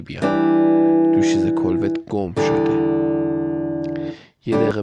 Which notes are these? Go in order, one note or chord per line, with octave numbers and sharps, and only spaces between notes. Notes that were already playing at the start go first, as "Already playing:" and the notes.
E3 G3 D4
E2 D3 G3
D3 G3 D4